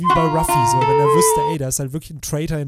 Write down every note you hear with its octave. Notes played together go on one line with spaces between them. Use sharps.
F#4 C6
F4 B5
A#5
F4 A#5
A4
C6
B5
A#5